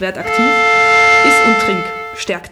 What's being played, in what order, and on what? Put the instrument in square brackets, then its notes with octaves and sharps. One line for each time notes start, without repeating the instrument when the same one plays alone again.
[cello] A4 F5